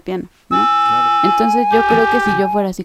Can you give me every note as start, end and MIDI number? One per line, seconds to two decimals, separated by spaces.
0.52 2.62 80
0.52 1.54 88
1.72 2.44 67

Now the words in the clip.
piano, ¿no? Claro. Entonces yo creo que si yo fuera así